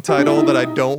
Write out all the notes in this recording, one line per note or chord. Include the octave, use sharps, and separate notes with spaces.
G4
D4
E4
D#4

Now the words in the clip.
title that I don't